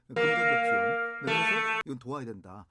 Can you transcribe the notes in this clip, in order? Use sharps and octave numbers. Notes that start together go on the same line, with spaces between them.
A#3
A3